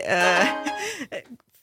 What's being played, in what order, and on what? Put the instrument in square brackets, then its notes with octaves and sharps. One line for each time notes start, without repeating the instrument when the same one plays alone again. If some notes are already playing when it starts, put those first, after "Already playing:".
[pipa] A4 D#5 [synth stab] C6 G6
[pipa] C#4 D#4 G#4
[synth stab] G#5